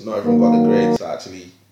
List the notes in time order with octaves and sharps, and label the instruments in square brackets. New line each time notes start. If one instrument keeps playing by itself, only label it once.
[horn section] D#3 F#3 A#3